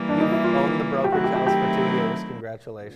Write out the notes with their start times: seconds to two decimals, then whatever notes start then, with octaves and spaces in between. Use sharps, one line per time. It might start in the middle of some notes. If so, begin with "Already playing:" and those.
Already playing: E3 G3 A#3
0.09 D4
0.20 D#4
0.32 E4
0.44 F4
1.04 G4
1.12 D#3 F#3 A3 C4 E4 F#4
1.24 G4
1.35 G4
1.46 G4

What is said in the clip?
you've owned the brokerage house for two years. Congratulations.